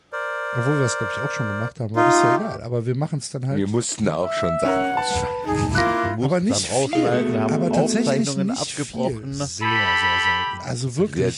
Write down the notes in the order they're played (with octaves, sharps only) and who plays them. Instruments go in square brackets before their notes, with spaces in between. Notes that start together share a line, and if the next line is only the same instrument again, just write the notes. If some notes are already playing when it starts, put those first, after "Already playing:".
[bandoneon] A#4 C5 D5
[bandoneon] F#2 C#4 F5 [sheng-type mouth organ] D#4 F4
[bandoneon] B2 A3 G4
[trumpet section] E5
[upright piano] C#4 A#4 [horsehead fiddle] F#5
[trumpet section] B4 [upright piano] A5
[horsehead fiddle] D#4 [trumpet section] G#4
[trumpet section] A#3 D6 [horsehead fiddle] E4 F4 [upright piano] F#6 A#6
[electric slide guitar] F4 G#4 F5
A3 B3 F#4 G#4
[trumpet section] G4 A4 B5